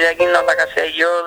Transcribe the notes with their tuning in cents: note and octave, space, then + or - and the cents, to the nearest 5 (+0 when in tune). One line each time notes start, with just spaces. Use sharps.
C5 +25